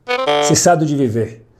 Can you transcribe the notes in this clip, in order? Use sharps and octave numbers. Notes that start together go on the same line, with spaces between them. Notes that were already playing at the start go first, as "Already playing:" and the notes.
B3
C4
D3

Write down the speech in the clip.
cessado de viver.